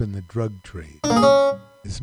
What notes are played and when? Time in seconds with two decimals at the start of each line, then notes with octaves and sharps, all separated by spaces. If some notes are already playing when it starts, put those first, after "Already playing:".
1.04 D4
1.10 A#3
1.16 G#4
1.23 C#4